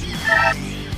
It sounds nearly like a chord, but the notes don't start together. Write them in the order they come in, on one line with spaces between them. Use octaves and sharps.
A5 E5 A#5 G5 E6